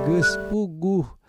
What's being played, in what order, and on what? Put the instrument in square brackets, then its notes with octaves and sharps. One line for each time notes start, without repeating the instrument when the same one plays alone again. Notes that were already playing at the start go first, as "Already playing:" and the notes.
Already playing: [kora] G3 A3
[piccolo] F#6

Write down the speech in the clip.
geus puguh